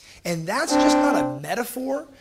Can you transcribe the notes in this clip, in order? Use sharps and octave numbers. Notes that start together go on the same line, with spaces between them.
C4 D4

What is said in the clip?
And that's just not a metaphor.